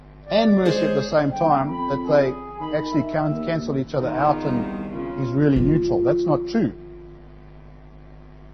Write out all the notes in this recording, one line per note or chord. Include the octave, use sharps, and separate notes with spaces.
D5
G#3 G#4 C5 C#5
G1 G5
F2 B5
G#4
D#3 B5
E5
D#2
E2 D#3 D#4 F4
C2
C#3 F4
F3 F4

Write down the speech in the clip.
and mercy at the same time, that they actually cancel each other out and he's really neutral. That's not true.